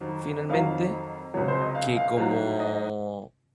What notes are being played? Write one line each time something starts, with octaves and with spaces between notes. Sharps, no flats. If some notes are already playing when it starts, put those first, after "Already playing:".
Already playing: F2 D#3 F#3
F2 D#3 F#3 F5
C#2 C3 F#3 C#5
C5
D#5
F5
F5
G#2 F#3
D#5